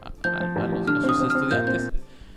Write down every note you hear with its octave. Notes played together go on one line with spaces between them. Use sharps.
F3 G6
F3
A1
A1
D3 F6
C4
D#6
C4
C4 F6
A#2 G6
C4 G6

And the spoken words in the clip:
a sus estudiantes.